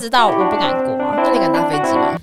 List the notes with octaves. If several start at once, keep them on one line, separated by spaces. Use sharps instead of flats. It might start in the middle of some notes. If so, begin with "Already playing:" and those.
F#4
E4 G4
D4 F#4
D4
C4
D4
D4
C4 E4
C4 E4
D4
F#4
C4 E4
D4 F#4